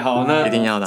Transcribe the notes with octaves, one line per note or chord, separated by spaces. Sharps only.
B2 F#5
F#5
E5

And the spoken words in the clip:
好，那一定要的。